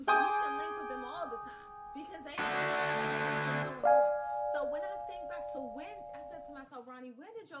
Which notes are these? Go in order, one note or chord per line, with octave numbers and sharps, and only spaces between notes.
G#4 G5 D6 D#6
D3 F#4 A4
D5 F5 G#5